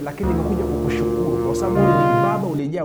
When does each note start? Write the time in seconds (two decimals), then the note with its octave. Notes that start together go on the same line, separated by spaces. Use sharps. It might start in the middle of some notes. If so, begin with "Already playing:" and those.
0.23 D2 A#2
1.75 C#3 G3 F4 D#5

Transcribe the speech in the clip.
lakini nimekuja kukushukuru kwa sababu wewe ni baba ulijaa